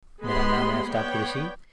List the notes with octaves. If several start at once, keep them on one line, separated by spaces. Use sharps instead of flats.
G#3 B3 G4 D#5 B5 C6
B3 C#5 D5 G5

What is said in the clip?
मेरा नाम है आफ्ताब कुरैशी।